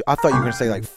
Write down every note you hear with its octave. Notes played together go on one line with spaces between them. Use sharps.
A#4
C2 A3 C#4 G4 B4 C#5
F5 G5
A2